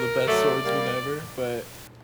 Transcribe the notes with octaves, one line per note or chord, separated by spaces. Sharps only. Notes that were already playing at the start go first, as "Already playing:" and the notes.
Already playing: A#4
F#3 A3 D5
G3 A#3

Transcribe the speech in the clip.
the best swordsmen ever. But